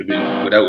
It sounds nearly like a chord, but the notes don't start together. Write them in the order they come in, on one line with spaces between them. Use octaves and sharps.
D#4 G3 B3 F4